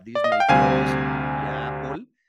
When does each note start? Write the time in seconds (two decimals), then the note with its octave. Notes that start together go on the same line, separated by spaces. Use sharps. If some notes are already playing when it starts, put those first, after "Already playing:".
0.15 D5
0.24 D#5
0.32 F5
0.40 G5
0.49 D2 C3 G3 C4 F5 G#5